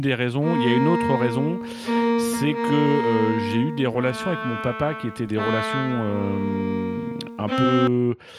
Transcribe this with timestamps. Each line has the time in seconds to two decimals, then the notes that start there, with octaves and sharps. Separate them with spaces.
0.43 A#3
1.85 A#3
2.54 A#3
3.96 A3
5.36 A3
6.07 A#3
7.49 C4